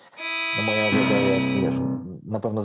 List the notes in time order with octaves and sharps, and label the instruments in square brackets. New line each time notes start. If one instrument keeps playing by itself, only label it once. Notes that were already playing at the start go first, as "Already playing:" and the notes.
[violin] E4 D#6
[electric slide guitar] G2 C3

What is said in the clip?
no moja wiedza jest, wiesz, na pewno